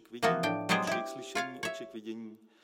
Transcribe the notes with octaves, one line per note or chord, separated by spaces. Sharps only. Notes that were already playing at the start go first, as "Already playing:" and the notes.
E3 F3 A#3 B3 F#4
A2 D4 G5
F#3 G#3 B3 G4 G#4 C5
E4 G4
F4 C#5 F5
C#5 E5